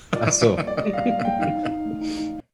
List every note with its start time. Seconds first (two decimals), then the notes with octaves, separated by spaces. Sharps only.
0.15 F4 D5
0.31 G3
0.46 A#3
0.62 G3
0.67 D5
0.77 G3 D#5
0.93 G3 F5
1.08 A#3 F5
1.24 A#3 G5
1.39 D#4 F5
1.55 D#4
1.71 D#4
1.86 A3
2.01 D#4
2.17 D#4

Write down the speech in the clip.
Ach so.